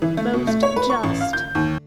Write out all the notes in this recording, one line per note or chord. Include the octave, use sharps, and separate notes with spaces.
E3
A3
B2
A3
C#5
B4
C#6
A1
F5
G6
D#2